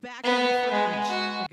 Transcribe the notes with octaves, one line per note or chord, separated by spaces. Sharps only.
B3
G#3
F#4